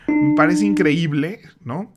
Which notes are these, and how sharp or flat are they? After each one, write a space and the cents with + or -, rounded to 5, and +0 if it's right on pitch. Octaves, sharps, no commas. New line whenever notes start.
D4 +40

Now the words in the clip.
me parece increíble, ¿no?